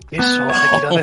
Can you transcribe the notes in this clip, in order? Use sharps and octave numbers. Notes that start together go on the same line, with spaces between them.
B3
C#5